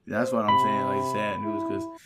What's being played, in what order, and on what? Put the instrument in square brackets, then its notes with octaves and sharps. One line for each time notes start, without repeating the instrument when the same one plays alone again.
[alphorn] C5
[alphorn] C3 [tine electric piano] B5
[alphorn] E4